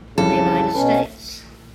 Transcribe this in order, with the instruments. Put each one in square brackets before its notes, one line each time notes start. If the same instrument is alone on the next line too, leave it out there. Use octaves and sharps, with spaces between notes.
[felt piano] F2 E3 G3 [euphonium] C#3 [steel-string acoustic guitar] A4
[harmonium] B2 C#4 [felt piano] B4